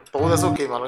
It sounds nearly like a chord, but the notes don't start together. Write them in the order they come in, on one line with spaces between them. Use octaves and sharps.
G2 D#3 A#2